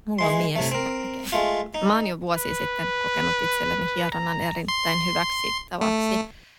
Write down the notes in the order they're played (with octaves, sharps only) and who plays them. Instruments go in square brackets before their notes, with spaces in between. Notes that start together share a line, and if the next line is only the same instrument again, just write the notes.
[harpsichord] E3 G#3 C6
A2 C3 A3
C4 A#4
G#3 A3 F4
D#4
[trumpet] B4
A#5
[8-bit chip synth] C6
A3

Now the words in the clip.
Mulla on mies. Okay. Mä oon jo vuosi sitten kokenut itselleni hieronnan erittäin hyväksi tavaksi